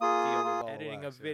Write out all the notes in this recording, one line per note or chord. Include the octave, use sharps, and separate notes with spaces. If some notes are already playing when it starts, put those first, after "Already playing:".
A#3 F4 G#4 D#6
A#3 F4 G#4